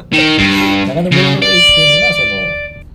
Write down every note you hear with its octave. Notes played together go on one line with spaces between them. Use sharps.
D#3
G2
C#3
D5